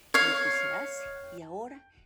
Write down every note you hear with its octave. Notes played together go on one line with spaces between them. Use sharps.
C#5 F5